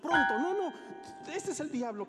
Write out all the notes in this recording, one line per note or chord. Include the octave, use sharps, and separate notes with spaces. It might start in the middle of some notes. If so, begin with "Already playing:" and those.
G5 A#5 F#6 G#6